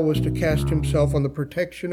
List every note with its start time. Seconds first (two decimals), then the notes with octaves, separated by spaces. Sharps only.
0.15 B1
0.50 C#2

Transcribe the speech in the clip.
was to cast himself on the protection